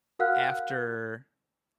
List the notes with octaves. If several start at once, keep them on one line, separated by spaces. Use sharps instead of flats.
F#4 A#4 F5 F#5 F6 F#6